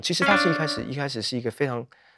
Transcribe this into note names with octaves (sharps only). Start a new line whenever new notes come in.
C#4 D4 F5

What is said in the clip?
其实它是一开始一开始是一个非常。